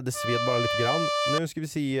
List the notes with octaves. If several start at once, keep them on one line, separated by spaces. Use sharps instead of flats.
D5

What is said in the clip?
Det sved bara lite grann. Nu ska vi se.